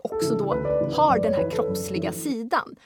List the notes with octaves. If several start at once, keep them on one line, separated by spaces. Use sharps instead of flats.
A4
C#3 E3
D2 B4
D5
C#3 E3
B4
F#2 D5
C#5
E3 B4
A4
F#2
E3